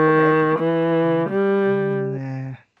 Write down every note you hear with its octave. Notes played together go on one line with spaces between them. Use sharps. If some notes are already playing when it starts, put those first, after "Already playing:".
Already playing: D#3
E3
G3